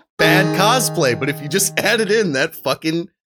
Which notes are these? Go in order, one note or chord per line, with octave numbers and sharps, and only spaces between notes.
D#3 G#4